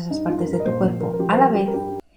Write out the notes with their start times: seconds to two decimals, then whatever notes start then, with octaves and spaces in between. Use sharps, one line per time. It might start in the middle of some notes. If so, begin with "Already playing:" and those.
0.10 G2 D#4
0.28 G2 F4
0.40 A#4
0.47 G2
0.53 A#4
0.60 D#5
0.65 A#2 C5
0.83 F3
1.00 F3 A#4
1.13 A#4
1.19 F3 G4
1.32 C5
1.37 G3 A#4
1.55 G3 G4
1.68 A#4
1.74 G2 G4